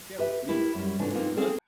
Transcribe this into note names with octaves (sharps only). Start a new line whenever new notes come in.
G4 B4 E5
A3 E4 G4 A#4 E5
F#2 G3
G#2 C3 E3 F3 A3 D4
A#3 C4 D#4 F4 A#4 B4
A#3 C4 G#4 A4